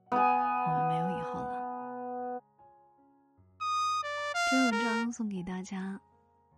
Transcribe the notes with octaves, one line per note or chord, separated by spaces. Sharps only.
B3 G#5
D#6
D5
F5
A#4